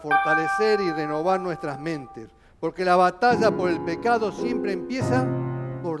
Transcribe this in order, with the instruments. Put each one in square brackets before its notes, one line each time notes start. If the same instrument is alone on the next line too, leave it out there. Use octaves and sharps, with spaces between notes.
[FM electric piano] G5 D6
[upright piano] E2 G2 A#2 C#3
F3 B3 C4 G#4
A1 C3 F4 D#5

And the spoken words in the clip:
fortalecer y renovar nuestras mentes, porque la batalla por el pecado siempre empieza por